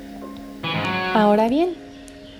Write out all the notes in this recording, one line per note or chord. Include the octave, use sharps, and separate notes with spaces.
E3
G#2
F#3